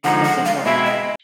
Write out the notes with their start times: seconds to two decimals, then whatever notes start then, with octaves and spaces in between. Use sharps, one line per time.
0.04 D3 F3 G#3 C4 D#4 F#5
0.24 F#5
0.46 F5
0.65 B2 G#3 C4 E4 E5
0.86 D#5